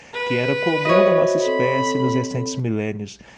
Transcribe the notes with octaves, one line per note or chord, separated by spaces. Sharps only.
B4
F#4 C5 C#5 D#5 E5
C4 A4 B5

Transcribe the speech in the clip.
que era comum da nossa espécie nos recentes milênios,